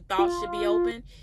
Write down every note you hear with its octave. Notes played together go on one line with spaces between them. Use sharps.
F4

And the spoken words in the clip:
thought should be open,